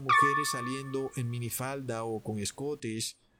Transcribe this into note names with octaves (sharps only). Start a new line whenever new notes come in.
C#6 D6 A6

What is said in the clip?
mujeres saliendo en minifalda o con escotes